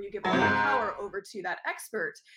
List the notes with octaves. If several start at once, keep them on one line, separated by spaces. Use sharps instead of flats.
F#3
C3
G#2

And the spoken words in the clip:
you give all your power over to that expert